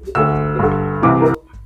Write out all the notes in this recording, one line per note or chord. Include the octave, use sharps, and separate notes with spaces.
D2 D3 E6
G2 D3
C2 C3 E3 D6